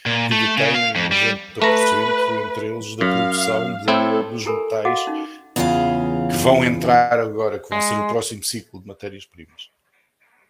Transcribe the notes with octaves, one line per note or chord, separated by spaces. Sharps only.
A#2
A3
C#3
F5
F2
G3
A3 B4 A#5
F#2 F5
A2 C4 E4 A4
E4 G4 A4 A#4 G#5 B5
F#4 D#5 F5 F#5 D6
C#4 D#4
E2 C#3 E4 F4 G#4 F5
G#3